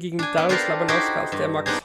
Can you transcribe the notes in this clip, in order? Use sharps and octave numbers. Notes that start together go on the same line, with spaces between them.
D4 G#5
B3
D4 F4 G4 A4 A#4 C5
D#4 E4 F#4 G4 C5 D5
G2
B3 C4 D4 D#4 G#4